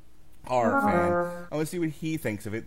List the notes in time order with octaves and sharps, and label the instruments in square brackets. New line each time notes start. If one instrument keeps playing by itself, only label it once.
[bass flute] A#3
C#4
G#3
F3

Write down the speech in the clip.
horror fan. I want to see what he thinks of it.